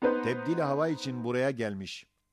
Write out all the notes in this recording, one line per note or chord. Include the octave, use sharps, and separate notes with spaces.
B3 D#4 B4 C5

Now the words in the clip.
tebdil hava için buraya gelmiş.